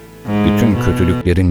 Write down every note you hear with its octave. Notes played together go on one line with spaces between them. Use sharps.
G#2
B2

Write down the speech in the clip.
bütün kötülüklerin